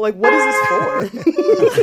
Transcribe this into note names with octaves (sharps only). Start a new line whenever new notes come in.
G#4 C5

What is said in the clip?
Like, what is this for?